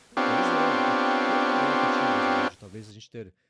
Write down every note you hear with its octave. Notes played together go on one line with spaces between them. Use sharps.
B3 C4 D4 F4 G4 C#5